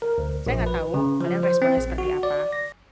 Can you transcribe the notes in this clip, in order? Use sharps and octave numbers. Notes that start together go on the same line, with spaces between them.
A#4
D2
A#1
B4
C#3
F3
C5
C4
A#1
F#4
D5
A#6